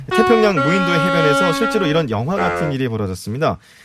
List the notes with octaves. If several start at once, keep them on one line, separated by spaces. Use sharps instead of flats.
F#4
C#4
F2